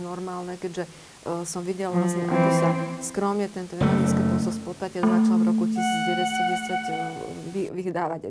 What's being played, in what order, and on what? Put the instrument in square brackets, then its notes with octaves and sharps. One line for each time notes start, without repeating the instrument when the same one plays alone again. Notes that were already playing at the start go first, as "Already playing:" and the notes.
[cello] F3
E3 C4
[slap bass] F#1 A3
[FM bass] A3
[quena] F#5